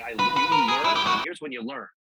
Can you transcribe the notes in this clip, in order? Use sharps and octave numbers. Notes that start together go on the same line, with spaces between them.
B4
B4
A#4
G#4
E4
G4
F#4